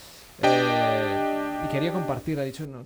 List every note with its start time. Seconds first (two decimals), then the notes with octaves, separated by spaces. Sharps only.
0.43 D4 G4 D#5 G5